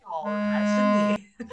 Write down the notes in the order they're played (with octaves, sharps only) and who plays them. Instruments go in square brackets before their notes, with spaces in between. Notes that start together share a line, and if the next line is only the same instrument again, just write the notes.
[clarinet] G#3